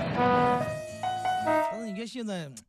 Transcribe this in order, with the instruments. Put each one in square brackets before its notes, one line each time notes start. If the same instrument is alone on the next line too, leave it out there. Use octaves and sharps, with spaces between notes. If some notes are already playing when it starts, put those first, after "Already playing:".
Already playing: [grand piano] E5
[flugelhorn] B3
[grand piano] D#5
F#5
F#5
[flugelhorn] D#4 [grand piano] E5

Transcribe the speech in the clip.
但是你看现在